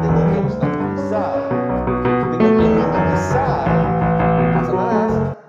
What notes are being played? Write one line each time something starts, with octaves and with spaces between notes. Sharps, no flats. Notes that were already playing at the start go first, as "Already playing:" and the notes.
Already playing: E2
E1
G3
D2
D3
G2
C#4
C#4
C#4
B2
B1
B2
B2
B2
A3
E1
E2
F#2
F#2
G1
G1
A1
A1
A1
A1
B2
B2
F#3
A3
F#1